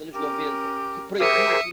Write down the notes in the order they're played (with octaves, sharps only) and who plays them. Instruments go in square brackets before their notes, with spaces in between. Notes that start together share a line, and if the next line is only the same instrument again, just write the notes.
[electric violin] C#4 A#4 [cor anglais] G4
[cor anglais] G4 [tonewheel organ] G#4 A#4 C5 [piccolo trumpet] E5 [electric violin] D#6 C#7